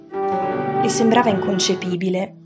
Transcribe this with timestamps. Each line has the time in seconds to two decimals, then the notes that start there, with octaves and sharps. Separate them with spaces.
0.12 G3 G4
0.23 G3
0.32 F#3
0.42 D3
0.52 B2
1.29 A2 F#4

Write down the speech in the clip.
Le sembrava inconcepibile,